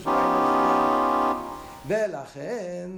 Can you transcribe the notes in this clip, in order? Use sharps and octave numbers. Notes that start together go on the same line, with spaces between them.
B3 C#4 D#4 F4 G4